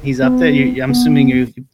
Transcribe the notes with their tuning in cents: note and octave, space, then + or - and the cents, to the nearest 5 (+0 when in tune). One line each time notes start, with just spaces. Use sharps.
B3 +40
B3 -15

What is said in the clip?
He's up there. You, I'm assuming you.